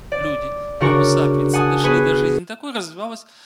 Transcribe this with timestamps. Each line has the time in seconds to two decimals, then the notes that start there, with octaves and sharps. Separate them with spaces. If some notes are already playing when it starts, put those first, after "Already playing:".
0.12 D5
0.80 C#3 D4 F#4 A#4 C#6
1.53 F#5 G#5 A5 D#6
1.84 B3 F#4 G#4 B4